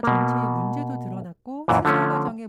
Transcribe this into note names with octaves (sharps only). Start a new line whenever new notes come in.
B2 A#3
F#2 A#2 E3
D3 F3 A3 C#4